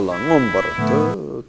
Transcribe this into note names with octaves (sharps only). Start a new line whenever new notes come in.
E4
A2 D3 F3 A3 B3